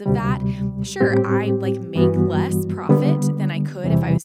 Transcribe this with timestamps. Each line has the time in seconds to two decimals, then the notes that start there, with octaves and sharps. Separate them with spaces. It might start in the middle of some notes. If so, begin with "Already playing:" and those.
0.06 D2 C3 G3
1.01 A2 G3 C4 G4
1.95 G2 E3 G3 B3 F#4
2.89 D3 G3 B3
3.84 E2 C3 E3 G3